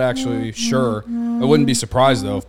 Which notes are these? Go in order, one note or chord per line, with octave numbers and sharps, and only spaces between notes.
C4
A#3
A#3
C4